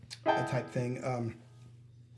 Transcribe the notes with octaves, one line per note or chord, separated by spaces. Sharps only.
E4 G#4 D#5 F#5 G5 A5